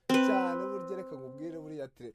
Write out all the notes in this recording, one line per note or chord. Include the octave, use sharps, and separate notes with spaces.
C4 B4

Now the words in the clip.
cyane burya reka nkubwire buriya